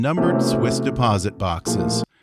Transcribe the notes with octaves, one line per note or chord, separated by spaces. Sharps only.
C3 E3 A3 C#4 F#4
A#2 F3 A3